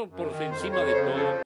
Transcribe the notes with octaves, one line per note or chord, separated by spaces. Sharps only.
F#2
D#3
F2 C5
F2 C#5
C#5
C#3 C5
F3 A4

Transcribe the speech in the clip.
por encima de todo